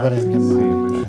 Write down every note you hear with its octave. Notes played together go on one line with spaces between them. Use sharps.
F#4
F#3
B3
C#4
F#4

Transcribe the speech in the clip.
Agora é Myanmar. Sim, mas é.